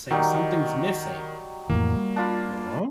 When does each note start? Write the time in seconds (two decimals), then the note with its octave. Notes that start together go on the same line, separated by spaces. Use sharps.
0.11 D#3 F#3 G3 D#4
1.70 F2 A2 E3 A#3
1.96 G3
2.16 D4 F4 B5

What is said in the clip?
saying something's missing. Oh,